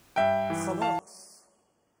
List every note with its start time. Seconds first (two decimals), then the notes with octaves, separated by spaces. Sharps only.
0.16 G2 E5 G5
0.50 E3
0.82 F5 A5